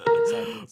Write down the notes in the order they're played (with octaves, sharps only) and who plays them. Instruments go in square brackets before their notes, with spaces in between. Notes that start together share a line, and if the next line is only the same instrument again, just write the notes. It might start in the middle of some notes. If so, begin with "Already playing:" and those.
[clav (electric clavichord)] A#4